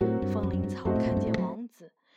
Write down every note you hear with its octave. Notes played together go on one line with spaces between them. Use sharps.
A2 F#3 C4 F#4 A#4
G2
F#2
F#2
G2
F#2 A3 C4 F#4 C5 D#5
A2
A#2
F#2
G2
A2
F#3